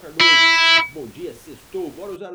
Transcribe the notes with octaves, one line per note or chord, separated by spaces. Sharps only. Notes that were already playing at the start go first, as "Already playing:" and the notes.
E4